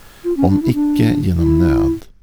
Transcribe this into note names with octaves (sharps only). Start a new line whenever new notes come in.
F4
C#4
D4
E4
D4
E4